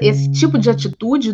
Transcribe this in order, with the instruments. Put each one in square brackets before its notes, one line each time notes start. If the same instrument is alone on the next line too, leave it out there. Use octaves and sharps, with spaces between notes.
[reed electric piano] C#3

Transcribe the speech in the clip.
esse tipo de atitude